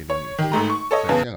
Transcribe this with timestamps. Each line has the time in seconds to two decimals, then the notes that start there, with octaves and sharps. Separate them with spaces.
0.10 C#5
0.38 D#3 G4
0.52 G#1 G#2 A3 A#5
0.70 C#6
0.91 A4 C#5 D#5
1.09 E2 C#3 B3 A5